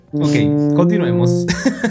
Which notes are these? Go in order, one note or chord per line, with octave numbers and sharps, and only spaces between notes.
D3
F3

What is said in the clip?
Ok, continuemos.